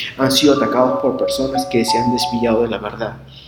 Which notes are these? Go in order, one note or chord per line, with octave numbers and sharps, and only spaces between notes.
C#5
D6
C#5
C#5
F#5
A5
F#5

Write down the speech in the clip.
han sido atacados por personas que se han desviado de la verdad.